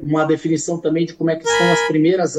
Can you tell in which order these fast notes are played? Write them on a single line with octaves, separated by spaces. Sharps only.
A#4 G#5 B5